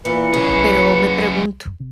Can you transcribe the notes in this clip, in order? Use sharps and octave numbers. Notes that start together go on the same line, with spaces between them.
E2 A#2 E3 B4 C#7
C#3 F#3 G#4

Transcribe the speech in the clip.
Pero me pregunto,